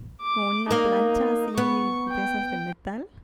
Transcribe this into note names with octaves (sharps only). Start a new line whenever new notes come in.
D6
A#3 D#4 A#4
B3 C#6
G5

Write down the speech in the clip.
O una plancha así de esas de metal